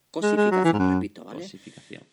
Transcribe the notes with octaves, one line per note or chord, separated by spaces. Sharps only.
G#3
G#3
F#3
E3
G#2
F#2